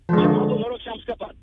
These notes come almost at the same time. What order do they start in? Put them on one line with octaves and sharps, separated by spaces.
F3 G#3 D3